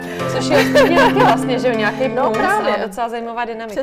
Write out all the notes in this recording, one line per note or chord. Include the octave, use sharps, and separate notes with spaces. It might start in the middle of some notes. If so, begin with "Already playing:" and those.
Already playing: F2 A5
C3
F2
F3
D3
A3
A3
A3
A3 D#5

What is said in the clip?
Což je ostatně taky vlastně, že jo, nějaký no, punc právě. a docela zajímavá dynamika.